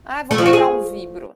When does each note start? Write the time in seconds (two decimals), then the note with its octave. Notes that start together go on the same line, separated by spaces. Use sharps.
0.31 A3
0.38 F3
0.46 F#4
0.53 G#4